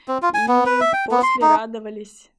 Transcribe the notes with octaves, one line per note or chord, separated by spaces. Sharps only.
C4
F4
G#5
B3
B4
E5
G5
B3
C6
D#4